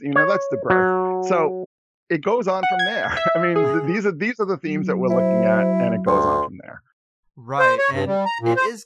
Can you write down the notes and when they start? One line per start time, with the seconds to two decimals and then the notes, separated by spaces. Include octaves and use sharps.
0.16 C#5
0.70 F#3
2.63 F#5
2.79 G#6
3.17 E5
3.56 G#4
4.67 F#3
5.10 E4 C5
6.07 D2 C6
7.59 C5
7.78 C#5
7.93 G2
8.07 G3
8.26 A#5
8.41 A#2
8.57 C5